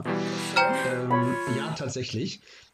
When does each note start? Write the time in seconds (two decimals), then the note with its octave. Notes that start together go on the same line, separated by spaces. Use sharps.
0.05 B2 E3 G3
0.56 C5 G5 A#5 F6
1.10 F4 C#5 B5
1.47 A3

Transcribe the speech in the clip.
Dankeschön. Ähm, ja, tatsächlich